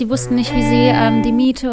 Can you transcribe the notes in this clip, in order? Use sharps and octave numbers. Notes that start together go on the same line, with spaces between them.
B2
D4